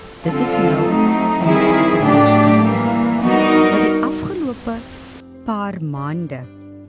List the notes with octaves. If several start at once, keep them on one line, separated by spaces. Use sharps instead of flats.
D3 G3 C4 F4 A4
F#3 A3 C4 D#4
D#3 G3 C4 E4 G#4
A2 F#3 A3 D4 G4
E3 G3 A#3
G3 B3 D#4 F#4 A#4